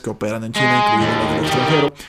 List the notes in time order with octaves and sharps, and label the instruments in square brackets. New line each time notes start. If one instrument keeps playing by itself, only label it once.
[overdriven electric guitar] G#3
D#2
D#3 G3
D#3